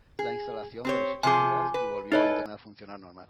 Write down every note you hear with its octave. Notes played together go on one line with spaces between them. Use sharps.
G#4
C4 G4 C#5
C3 F3 G#4 G#5 D6
B4
D#4 E4 A4 B4 C#5 D#5